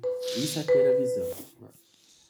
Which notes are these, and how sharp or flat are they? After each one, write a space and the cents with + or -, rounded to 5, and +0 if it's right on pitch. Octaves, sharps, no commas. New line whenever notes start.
B4 +25
B4 +20